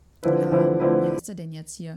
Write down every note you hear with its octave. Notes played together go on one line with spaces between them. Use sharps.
D3 F3 C4 E4 B4
D3 F3 C4 E4 B4
D3 F3 C4 E4 B4